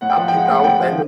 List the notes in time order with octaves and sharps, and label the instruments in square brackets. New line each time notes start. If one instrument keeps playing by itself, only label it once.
[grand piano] A2 F#5
G5
F3 F#5
G5
G#3 F#5
A2 G5
F#5
A2 G5
F3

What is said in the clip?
apitar o término